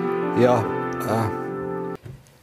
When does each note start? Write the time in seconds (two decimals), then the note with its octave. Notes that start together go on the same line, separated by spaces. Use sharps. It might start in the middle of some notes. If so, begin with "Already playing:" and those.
Already playing: C3 F3 B3 G4 A4
0.23 D4
0.64 C3 A4
1.06 B3
1.47 F3